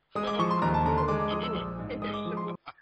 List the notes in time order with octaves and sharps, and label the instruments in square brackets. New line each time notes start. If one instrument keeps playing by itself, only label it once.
[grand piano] G#3 D#6
D6
F3 C#6
C6
D#2 A#5
A5
D3 A#5
C6
G#3 D6
D6
F3 D#6
E6
A#1
G#2
G#3 D#6
D6
F3
C6